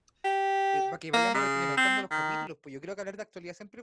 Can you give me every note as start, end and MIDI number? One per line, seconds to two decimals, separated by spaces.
0.25 0.90 67
1.13 1.34 58
1.34 1.76 49
1.77 1.98 60
2.11 2.43 51